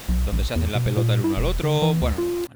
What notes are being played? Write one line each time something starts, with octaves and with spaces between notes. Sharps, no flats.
B1
A#1
E2
B2
A#2
E4
E1
D3
E3
D2
F4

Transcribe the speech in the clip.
donde se hacen la pelota el uno al otro, bueno,